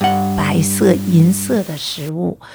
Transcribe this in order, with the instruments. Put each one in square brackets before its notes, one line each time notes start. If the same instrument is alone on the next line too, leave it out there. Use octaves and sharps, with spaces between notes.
[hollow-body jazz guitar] G2 F#5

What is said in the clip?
白色、银色的食物